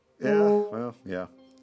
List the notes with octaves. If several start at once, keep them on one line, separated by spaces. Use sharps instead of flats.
G#3